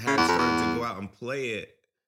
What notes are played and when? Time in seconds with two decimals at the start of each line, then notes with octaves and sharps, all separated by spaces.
0.07 C#3
0.17 E2
0.28 F2
0.38 E2